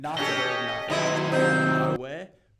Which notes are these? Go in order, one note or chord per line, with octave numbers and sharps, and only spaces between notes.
C#4 G4 A4 D#5
B2 D#3 F#3 E4 D#5
C3 C4 D#4